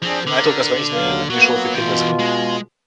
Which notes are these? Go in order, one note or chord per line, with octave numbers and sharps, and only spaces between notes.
F3 C4 D4 G#4
D3 A#4
D#2 F#3 F5
F#3 A#3 B3
B2 E3 F4 G5
G#3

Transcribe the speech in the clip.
den Eindruck, als wenn ich eine, eine Show für Kinder sehe.